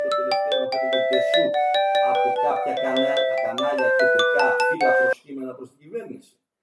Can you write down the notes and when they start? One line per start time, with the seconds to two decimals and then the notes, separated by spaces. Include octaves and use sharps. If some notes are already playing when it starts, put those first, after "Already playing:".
Already playing: D5
0.12 E6
0.32 G5
0.52 C5
0.72 E5 G5
0.93 C5
1.13 D5
1.34 D5
1.54 D5 F#5
1.74 D5 G5
1.95 D5
2.15 B4
2.36 B4 A5
2.51 G5
2.56 D5
2.63 F#5
2.77 C5 E5
2.97 C5
3.17 C5
3.38 G5
3.58 D5 D6
3.78 C5 A5
3.99 B4 E5
4.19 D6
4.39 A5
4.60 A5
4.81 C5 F#5